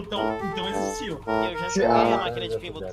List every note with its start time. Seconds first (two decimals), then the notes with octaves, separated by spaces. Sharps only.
0.17 A2 A#4
0.28 A4
0.40 G4
0.52 A4
0.72 G2
1.27 A2 A#4
1.54 A#4
1.81 A#2 A4
2.09 G4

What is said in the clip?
Então, então existiu. Eu já Se- joguei a ah, máquina de pinball do.